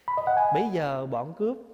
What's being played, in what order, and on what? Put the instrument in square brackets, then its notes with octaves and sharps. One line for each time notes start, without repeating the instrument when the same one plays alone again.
[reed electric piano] B5
D#5
F#5
G#5